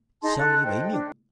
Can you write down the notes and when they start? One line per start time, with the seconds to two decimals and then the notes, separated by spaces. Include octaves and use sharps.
0.22 D#4 G#4 A5 C6
0.38 A4 F#6
0.64 C5 D#5 G5
0.90 D4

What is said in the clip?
相依为命，